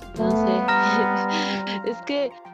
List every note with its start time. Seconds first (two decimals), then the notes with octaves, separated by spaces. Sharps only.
0.18 A3 B3
0.68 G3 A#5 F6 A#6